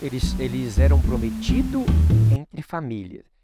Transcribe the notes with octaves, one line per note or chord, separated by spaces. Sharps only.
G3
D#2
A3
C4
D#2
A2